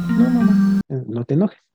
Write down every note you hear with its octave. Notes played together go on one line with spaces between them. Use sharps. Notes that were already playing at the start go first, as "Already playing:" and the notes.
Already playing: F3
A#3
G3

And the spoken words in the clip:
No, mamá, eh, no te enojes.